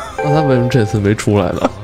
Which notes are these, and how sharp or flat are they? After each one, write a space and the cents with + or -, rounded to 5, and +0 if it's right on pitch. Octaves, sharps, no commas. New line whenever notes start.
A4 +0 C5 +0 G5 +0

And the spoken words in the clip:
那他为什么这次没出来呢？